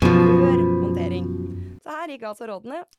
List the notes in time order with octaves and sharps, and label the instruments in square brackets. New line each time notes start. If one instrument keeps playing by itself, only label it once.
[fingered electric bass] F#2 [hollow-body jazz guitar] B2 F3